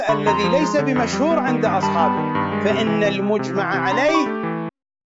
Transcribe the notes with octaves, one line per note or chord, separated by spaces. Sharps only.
D3 B5 C#6
F2 A#5 C6
F3
G#3
D3
F2
G3
B3
D#3
G2
G3 A5 B5
B3
D#3
G2
G#3
C3
E3
C3
G#3
C3
E3
C3
B5
D4 A#5 C6
G4
B5 C#6
A3
E3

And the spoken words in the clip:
الذي ليس بمشهور عند أصحابه فإن المجمع عليه